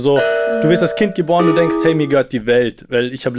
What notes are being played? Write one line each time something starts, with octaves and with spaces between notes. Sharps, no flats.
A#4 D5 E5 F#6
E4 G#4 D6 D#6